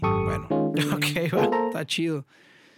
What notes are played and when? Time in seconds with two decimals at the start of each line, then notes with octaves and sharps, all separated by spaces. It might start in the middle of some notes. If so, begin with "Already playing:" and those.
0.02 G#1 F#2 G4 A4 C#6 D#6
0.50 D#3 G#3 C#4 F4
0.74 D3
1.36 G#3 A#3 B3 F4 G#4 A4
1.52 A#3 A4 C5 A#5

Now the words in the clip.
bueno. Ok, va. Está chido.